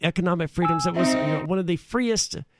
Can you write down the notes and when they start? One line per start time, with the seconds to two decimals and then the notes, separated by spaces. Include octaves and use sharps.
0.62 G#5 E6
0.97 C4 D#4 E5